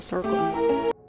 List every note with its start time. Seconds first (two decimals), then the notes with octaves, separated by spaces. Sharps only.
0.24 A3 G4
0.39 E3
0.54 E4 A#4
0.69 C#4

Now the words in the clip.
circle.